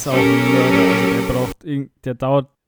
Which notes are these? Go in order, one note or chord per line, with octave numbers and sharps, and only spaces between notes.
F#3 C#4 G4 A4 A#4